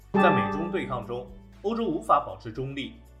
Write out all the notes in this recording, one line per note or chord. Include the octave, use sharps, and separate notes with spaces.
G3 G4 G#4 A5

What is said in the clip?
在美中对抗中，欧洲无法保持中立。